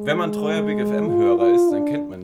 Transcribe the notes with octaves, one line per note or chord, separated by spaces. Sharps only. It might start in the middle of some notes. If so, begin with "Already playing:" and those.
Already playing: G#3
F4
F4
D4